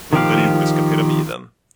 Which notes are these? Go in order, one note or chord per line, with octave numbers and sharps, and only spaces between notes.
D#3 F3 G4 F5